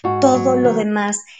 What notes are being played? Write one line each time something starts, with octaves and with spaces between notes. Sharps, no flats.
G#2 F#4
F#3
D#3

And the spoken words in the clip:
todo lo demás